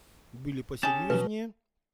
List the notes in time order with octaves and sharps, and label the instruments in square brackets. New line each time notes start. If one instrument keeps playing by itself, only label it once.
[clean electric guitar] C#4 A5 [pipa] G4 G#4
[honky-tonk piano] B2 F#3 [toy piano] B4